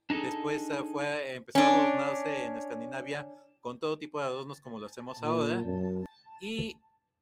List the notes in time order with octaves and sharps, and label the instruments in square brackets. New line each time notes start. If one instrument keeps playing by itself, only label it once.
[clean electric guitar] D4 D#4 G#4 A4
[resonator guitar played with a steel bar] C#4 D4
[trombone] A#2
F#2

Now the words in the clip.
después eh, fue, empezó a adornarse en Escandinavia con todo tipo de adornos como lo hacemos ahora. Y